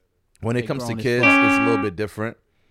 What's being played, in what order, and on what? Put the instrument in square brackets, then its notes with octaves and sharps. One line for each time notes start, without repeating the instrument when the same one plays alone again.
[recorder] C#4 [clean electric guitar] G4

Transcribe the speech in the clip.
When it comes to kids, it's a little bit different.